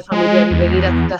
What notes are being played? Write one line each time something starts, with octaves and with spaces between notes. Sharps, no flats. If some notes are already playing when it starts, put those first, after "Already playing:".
G#3
E2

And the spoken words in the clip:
familiari begiratuta